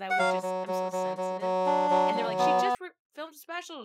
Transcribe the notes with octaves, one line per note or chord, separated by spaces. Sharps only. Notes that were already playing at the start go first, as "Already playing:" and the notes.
F#5
F#3 F5
F#3
F#3
F#3
F#3
F#3
D4
F#3
F#3
B3